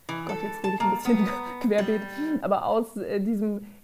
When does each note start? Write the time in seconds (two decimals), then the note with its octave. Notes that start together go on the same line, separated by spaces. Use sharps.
0.09 E3
0.29 A4
0.64 A5
0.80 A#3
1.05 B3
1.78 G3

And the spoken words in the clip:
Gott, jetzt rede ich ein bisschen querbeet, aber aus äh, diesem